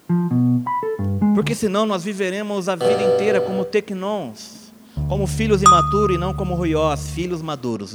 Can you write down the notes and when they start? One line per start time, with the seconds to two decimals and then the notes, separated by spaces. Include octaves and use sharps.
0.09 F3
0.31 B2
0.67 B5
0.83 A4
0.99 G2
1.22 G#3
1.41 D2
2.81 G2 B2
4.97 D2
5.66 D#6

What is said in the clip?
Porque senão nós viveremos a vida inteira como tecnons, como filhos imaturos e não como ruiós, filhos maduros